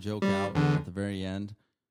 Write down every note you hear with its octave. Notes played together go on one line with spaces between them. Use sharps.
G3
E2 D3